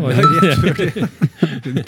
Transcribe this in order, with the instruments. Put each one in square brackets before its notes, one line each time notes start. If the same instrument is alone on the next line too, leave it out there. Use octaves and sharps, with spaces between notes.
[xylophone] E6